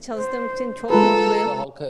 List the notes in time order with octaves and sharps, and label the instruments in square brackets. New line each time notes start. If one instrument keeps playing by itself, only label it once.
[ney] C5
[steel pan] G#3 F4 B4 [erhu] A4 [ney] A#5